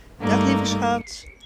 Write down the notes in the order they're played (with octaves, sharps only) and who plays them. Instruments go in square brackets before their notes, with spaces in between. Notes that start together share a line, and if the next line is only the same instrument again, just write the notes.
[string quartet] G2 G3 A3 A#3 D#4